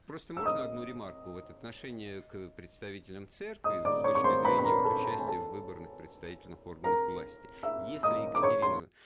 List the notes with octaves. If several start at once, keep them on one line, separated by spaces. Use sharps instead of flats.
E6
D#5 D#6
D#5 D#6
D5 D6
C#5 C#6
C#6
C5 C6
B4 B5
B5
A#4 A#5
A4 A5
A#5
A5
G#5
A4 A5
A#4 A#5
E5 E6
D#5 D#6
D6
C#5 C#6
C6